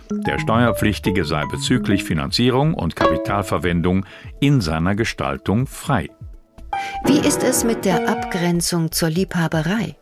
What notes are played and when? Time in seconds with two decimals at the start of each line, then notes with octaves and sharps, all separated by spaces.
0.11 G#3
0.25 G#5
0.38 D#3
0.54 G2
0.67 D5
0.81 D2
1.06 A4
1.22 D3
1.43 B5
1.54 C#3
1.76 G#3
1.91 D#4
3.01 E4 C#5
6.73 G5
7.04 A#2 D3 E3 F#3 B3
7.91 A#3 F#5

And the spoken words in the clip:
der Steuerpflichtige sei bezüglich Finanzierung und Kapitalverwendung in seiner Gestaltung frei. Wie ist es mit der Abgrenzung zur Liebhaberei?